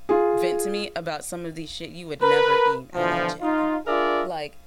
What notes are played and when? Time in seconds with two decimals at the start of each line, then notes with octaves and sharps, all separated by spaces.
0.09 F4 G#4
2.21 A#4 B4
2.95 B2 D3 E3 F3
3.41 D#4 F4
3.87 D4 F4 G#4 A#4 D5 E5